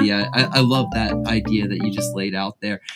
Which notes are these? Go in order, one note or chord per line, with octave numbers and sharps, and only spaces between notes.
C3 B5
E3 G3 C6
C3 B5
E3 G3 G5
C2 F5
B2 A3 D4 D5
C2
B2 A3 D4
B2
G3 D4
B2 D5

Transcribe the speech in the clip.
the I, I love that idea that you just laid out there.